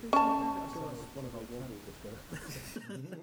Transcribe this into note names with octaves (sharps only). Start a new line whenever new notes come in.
C#4 A5